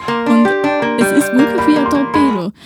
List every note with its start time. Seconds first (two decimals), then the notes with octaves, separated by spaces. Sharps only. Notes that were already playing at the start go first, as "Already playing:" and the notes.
Already playing: C6
0.08 A#3
0.26 D4
0.45 G4
0.64 D4
0.82 A#3
1.01 G3
1.20 G3
1.39 A#3
1.58 G3 B5
1.76 A#3
1.86 C6
1.95 A#3
2.14 G#3 B5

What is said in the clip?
Und es ist wirklich wie ein Torpedo.